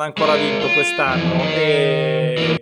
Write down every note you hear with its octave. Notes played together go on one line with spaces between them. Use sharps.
G#3 A#4
F4
F2 E3
D#3
E3 A#3